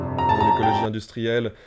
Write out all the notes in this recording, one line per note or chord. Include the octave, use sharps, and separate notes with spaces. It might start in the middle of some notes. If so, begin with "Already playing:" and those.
Already playing: G1 F2 C3 G3 D4
A#5
A5
A#5
G5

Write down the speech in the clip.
de l'écologie industrielle,